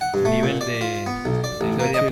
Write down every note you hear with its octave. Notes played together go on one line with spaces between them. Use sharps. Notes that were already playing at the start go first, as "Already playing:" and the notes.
F#5
G2
A3
A#2
D5
F4
B3
B1
D5
A1
A#3
D#5